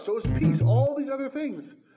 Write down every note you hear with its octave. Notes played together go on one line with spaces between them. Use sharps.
G1 C3
D#3 E3 G#3
A#2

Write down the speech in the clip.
So is peace. All these other things